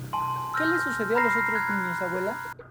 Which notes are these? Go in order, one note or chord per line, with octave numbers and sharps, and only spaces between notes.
G#5 A5 C6
E6 F6 G6 A#6
A#5 B5 F6 A#6 C7
F#6 G#6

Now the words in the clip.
¿Qué le sucedió a los otros niños, abuela?